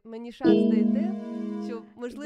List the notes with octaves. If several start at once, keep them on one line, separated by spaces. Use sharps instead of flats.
G#3 A#3 E4